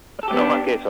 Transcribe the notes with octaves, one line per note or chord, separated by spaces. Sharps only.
B3 D4 G4 A4